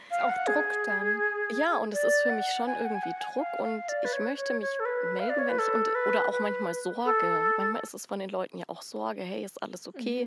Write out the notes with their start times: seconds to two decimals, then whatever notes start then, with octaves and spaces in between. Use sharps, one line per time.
0.11 F5
0.29 F#5
0.47 G#4
1.94 D5
2.30 F#5
2.66 G#5
2.85 F#5
2.95 G#5
3.03 F#5
3.21 G#5
3.39 F5
3.64 F5
3.89 D5
4.05 B4
4.13 C#5
4.37 C#5
4.61 C#5
4.80 A4
4.85 B4
5.20 F5
5.29 D5
5.39 C#5
5.49 B4
5.59 A4
5.95 B4
6.32 B4
7.05 A4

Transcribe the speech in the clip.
Ist auch Druck dann. Ja, und es ist für mich schon irgendwie Druck und ich möchte mich melden, wenn ich und oder auch manchmal Sorge. Manchmal ist es von den Leuten ja auch Sorge, hey, ist alles okay?